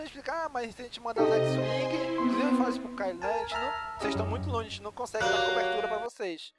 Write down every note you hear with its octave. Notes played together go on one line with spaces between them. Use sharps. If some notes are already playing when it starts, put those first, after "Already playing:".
C3 D#4 G4 A4 D#5
C5 G#5 C6
E4
B3 C4 C6
A#4 G#5 A5
E5 A5 A#5 F6
C#4 E4 G4 G#4 D#5
F#2
F#3 A#3 G4 D5 F5 F#6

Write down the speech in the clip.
gente explica, ah, mas se a gente mandar os X-Wing, inclusive fala isso pro Kyle, né, a gente não vocês estão muito longe, a gente não consegue dar cobertura pra vocês.